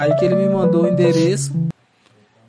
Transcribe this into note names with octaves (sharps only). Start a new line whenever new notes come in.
C#3 D5
E5
D5
A3 D5
F#3 B4
D5
C#3
B4
C#3
E3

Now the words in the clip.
Aí que ele me mandou o endereço.